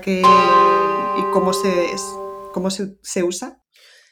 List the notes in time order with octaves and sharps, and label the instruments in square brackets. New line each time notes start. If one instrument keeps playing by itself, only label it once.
[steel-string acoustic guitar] G3 G4 G#4 [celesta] C6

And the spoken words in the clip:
qué y cómo se, cómo se usa.